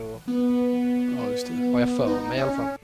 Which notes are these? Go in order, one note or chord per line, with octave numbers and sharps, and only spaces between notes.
B3
D#4
C#4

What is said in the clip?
och Ja, just det. har jag för mig i alla fall.